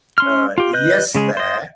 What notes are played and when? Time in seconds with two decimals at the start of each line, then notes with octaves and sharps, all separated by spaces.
0.18 C#4 C6 F6
0.58 F4 G4
0.73 B4 D#5 F#6 G6
1.15 C#3 G#3 G#4
1.37 C5 D#5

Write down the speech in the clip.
uh, este